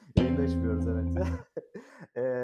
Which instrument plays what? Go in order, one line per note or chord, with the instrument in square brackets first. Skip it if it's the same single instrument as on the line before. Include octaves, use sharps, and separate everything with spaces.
[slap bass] E2 C4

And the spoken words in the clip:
Yayında içmiyoruz evet. ee,